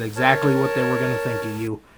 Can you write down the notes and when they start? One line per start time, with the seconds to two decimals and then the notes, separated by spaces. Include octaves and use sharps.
0.16 A#4 C#5 A5